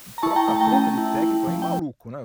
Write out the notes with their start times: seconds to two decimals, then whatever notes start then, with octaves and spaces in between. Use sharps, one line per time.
0.18 A#5
0.23 E4 A5 C#6
0.36 G5 A#5
0.48 A3 G5 A#5
0.56 A5
0.61 G5 A#5
0.72 C#4 G5 A#5
0.98 E4
1.22 E4
1.47 F3
1.62 G5